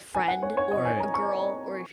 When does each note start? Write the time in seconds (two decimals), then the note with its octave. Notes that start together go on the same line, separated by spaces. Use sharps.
0.14 G#5
0.28 F#5
0.43 C#5
0.57 C#5
0.71 D#5
0.85 G#5
1.00 A#5
1.14 C#6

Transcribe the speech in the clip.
friend or Right. a girl, or if